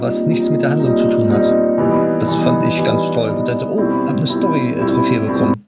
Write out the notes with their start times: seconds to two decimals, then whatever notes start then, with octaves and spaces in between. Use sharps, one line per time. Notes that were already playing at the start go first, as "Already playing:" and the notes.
Already playing: A#2 G3 C4 D#4
0.29 A#2 G3 C4 D#4
0.79 A#2 G3 C4 D#4
1.28 A#2 G3 C4 D#4
1.78 E3 G3 B3 D#4
2.28 E3 G3 B3 D#4
2.77 E3 G3 B3 D#4
3.27 E3 G3 B3 D#4
3.78 B2 G3 C4 E4
4.27 B2 G3 C4 E4
4.77 B2 G3 C4 E4
5.26 B2 G3 C4 E4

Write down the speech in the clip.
was nichts mit der Handlung zu tun hat. Das fand ich ganz toll. Ich dachte, oh, habe eine Story-Trophäe bekommen.